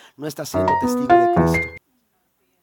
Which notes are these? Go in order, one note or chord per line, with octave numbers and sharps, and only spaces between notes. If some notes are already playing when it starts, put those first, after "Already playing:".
F#2
A#5
B3
F4
E2
C7